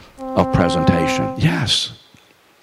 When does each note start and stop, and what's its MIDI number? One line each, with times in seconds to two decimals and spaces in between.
0.20 1.44 60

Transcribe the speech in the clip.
of presentation? Yes.